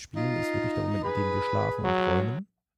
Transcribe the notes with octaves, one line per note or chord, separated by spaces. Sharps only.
D#4 F4
G#4 B4 B5
F#3